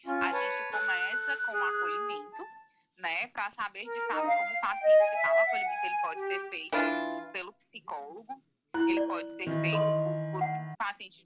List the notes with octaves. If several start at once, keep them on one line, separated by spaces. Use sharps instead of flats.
C#4 F4
B4 C#5 A5
A4 F#6
G#4
A5
A#4
D#4
F5
G5
D#5
G#5
E5
F#5
G#5
G4
E3 D4 F4
E4 F#6
D5
D#3 E3
A4 D#5 C6
F#5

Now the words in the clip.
a gente começa com o acolhimento, né, para saber de fato como o paciente está. O acolhimento ele pode ser feito pelo psicólogo, ele pode ser feito por, por um paciente,